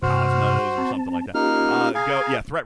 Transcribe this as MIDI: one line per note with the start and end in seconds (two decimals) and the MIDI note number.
0.02 0.59 43
0.02 0.59 48
0.02 0.91 66
0.02 0.91 72
0.02 0.59 89
0.78 1.26 60
0.78 1.26 81
1.35 1.89 58
1.35 1.92 61
1.35 1.89 63
1.35 1.92 65
1.35 1.92 67
1.35 1.89 89
1.95 2.36 68
1.95 2.36 77
1.95 2.36 80
1.95 2.34 82
1.95 2.34 92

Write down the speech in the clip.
Cosmos or something like that. Uh, go, yeah, threat